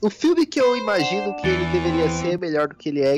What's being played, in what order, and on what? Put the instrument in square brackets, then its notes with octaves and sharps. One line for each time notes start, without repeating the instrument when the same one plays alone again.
[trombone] B4 [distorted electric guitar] C5
[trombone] D4 [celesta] F#5 E7
[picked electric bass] E2 [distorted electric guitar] E3 [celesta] A6 C#7 G7
[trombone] C4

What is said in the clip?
O filme que eu imagino que ele deveria ser é melhor do que ele é,